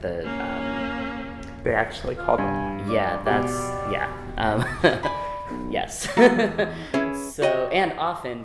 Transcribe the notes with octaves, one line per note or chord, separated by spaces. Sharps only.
A#3 C#4
F4
G2 G#5
D5
B2 G4 D5
D5 G#5 B5
B1
E2 F#4 F5 A#5
C#4 E4 G#4 B4
F#4 D#5 G5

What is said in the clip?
the um, They actually call them that. yeah, that's yeah. Um, yes. so, and often